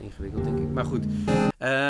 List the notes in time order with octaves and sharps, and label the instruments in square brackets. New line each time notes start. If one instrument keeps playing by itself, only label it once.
[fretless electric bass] D2
[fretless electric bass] F2 D3 A#3 [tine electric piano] G4
[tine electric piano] F3
G#3
[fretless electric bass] C#3 E3 [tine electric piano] F3 G#3 [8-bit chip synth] C4 D4 G#4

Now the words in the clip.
ingewikkeld, denk ik. Maar goed. Eh,